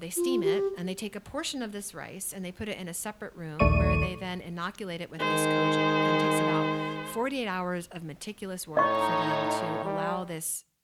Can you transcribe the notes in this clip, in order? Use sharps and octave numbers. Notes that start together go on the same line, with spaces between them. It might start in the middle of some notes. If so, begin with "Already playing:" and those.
F4
G4
A#1 D#2 A3 D5 C#6 D#7
D#3 G#3 C5
A2 D#4 C#5 D#5 C#6
G3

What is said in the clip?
they steam it, and they take a portion of this rice and they put it in a separate room where they then inoculate it with this koji. And it takes about 48 hours of meticulous work for them to allow this